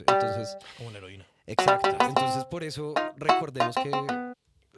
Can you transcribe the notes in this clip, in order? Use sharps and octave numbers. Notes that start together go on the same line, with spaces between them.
G3
F#3
G3
G3
B3
C4
D#4 F4
E4 F#4
D#4 F4
C4
C4
B3